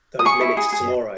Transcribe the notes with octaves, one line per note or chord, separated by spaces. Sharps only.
D#6
G#4 C#6
E4
G#4
G#4